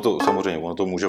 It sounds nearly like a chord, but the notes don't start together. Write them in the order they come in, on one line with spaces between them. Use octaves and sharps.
C#4 D#4 A4